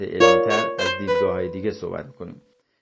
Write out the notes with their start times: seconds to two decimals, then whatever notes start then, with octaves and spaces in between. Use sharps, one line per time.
0.20 F4 A#4 C#5 D5
0.50 C#5
0.78 C5
1.08 B4